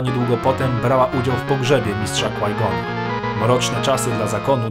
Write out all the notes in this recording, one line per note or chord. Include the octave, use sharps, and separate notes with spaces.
G#3 D4
E4
F3
E4
F#2 D#4
C#3 E4
G#3
E4
F3
F#2 F4
C#3 F#4
G#3 G4
F3 F#4
F#2
F#4
C#3
F#4
A#2 G4
G4
G#3
G4
A#2 A4
F3 A#4
G#4
A#2
A4
G#3 B4
A#2 B4
B4
F3
C5
A#2 C#5
G#3 D#5
A#2 E5
F3 D#5
A2
G#3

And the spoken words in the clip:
niedługo potem brała udział w pogrzebie mistrza Qui-Gona. Mroczne czasy dla zakonu